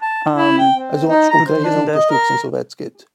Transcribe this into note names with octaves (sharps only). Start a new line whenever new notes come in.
A5
E4
G5
C4
D#4
A#5
C5
D4
D#5
A#4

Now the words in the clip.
Ähm, also Ukraine unterstützen, soweit es geht.